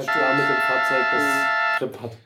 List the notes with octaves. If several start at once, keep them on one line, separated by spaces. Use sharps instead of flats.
E5 F5 A5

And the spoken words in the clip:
klar mit dem Fahrzeug, das mhm. Grip hat.